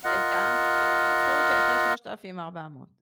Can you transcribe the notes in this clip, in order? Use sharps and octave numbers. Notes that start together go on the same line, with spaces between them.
F4 A#4 D#5 F#5